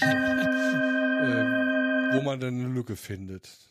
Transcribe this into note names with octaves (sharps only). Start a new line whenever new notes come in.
C4 D#5 G6